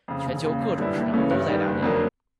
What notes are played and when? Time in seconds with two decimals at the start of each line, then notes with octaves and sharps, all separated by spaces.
0.08 F2 C#3
0.26 E1
0.43 D#2 C#3
0.60 F#2
0.78 D3 G3 B3 E4
0.95 D#2
1.13 C#3 E3 A3 C#4
1.30 G2
1.48 D#3 G3 B3
1.65 F#1
1.82 F2 D3 F#3 A#3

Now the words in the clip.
全球各种市场都在大跌。